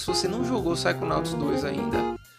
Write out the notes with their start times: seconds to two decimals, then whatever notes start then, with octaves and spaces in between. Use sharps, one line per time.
0.08 F4 G#4
0.24 F3 G4
0.40 C3 F4
0.54 G3
0.70 C3
0.86 C3
1.01 G4 G#4
1.16 E3 F4
1.32 A#3 F4
1.42 C#4 G#4
1.53 C4
1.63 G3 C#4
1.78 A#3 G4
1.94 F4 G#4